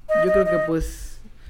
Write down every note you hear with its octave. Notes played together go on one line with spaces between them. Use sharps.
D#5
D#5
D#5